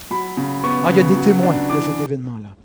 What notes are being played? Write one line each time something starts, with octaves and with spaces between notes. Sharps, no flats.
F#3 B5
C#3
B3 C#6
C#3
F#3
D4
E3 D6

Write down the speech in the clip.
Alors, il y a des témoins de cet événement-là.